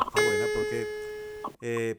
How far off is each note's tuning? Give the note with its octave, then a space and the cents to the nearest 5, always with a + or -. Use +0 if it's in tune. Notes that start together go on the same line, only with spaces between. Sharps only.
G#4 +35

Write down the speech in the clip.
Está buena porque eh,